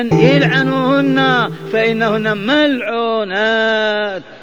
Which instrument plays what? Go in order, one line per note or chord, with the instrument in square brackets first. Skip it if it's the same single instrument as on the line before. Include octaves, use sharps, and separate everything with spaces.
[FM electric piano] D#3 E3 G4 A4